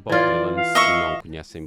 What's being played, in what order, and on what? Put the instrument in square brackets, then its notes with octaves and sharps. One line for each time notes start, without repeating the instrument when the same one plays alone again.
[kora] E3 F4 [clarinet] D5
[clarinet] F5
[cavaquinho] D#5 E5 C#6